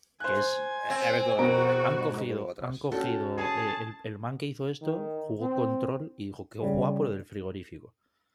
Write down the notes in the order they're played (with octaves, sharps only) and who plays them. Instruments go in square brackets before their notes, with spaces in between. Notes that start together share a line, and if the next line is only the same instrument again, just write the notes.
[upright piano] C5 F#6 [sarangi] G#5
[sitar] C4
[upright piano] B2 A#4 D7 [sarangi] F#4
[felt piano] C#4 F#4 [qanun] A4 G5
[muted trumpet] G#4 [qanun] C#5 [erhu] A5
[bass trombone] D#3
C4
[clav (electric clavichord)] C#3 G3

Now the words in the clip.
que es Eh, A ver todo grande, da igual. han no- cogido, han cogido eh, el, el man que hizo esto, jugó control y dijo, qué guapo lo del frigorífico.